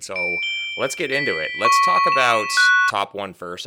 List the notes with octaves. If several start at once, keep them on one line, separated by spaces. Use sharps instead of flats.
D7
G7
B6
C#6
C#6
E7
F#6